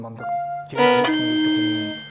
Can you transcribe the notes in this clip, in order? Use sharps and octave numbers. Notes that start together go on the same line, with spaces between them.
F5
B3 A#4 F6
D#4 G6 C7